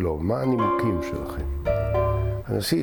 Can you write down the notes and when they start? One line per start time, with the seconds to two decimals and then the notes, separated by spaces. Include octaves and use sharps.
0.44 C5
0.58 C#4 F4 C5 D5 C6 C#6
1.40 C#2
1.65 C#2 G#2 A#4 D5 E5
1.94 F#4 G4 D5 F#5